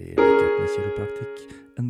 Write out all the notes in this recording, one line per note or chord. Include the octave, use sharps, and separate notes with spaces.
C#4 G#4 A#4